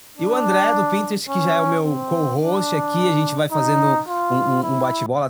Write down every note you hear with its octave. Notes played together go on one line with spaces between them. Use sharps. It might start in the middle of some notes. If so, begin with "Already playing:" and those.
D4
C#4
C4
D4
D#4
F4
E4